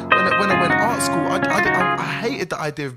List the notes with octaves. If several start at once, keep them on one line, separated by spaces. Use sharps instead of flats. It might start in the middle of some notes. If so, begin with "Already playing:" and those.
Already playing: F#1 F#2 C#3 F3 A#3
C5 D#5
C5 D#5
G#1 F#2 C#3 G#3 F4 G#4
D#4 F#4
C#4 F4
C#4
D#4
F4
C#2 C#3 F#3 D#4 F#4
F4 G#4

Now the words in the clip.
When I, when I went art school, I, I, I, I hated the idea of